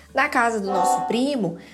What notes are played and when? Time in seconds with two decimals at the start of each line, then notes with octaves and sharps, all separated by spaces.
0.66 C4
0.69 B3
0.71 F#4
0.74 D4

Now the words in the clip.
na casa do nosso primo,